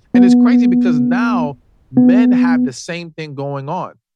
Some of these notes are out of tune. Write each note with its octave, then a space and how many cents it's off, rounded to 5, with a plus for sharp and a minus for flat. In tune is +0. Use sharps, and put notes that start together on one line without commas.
B3 -15
B3 +15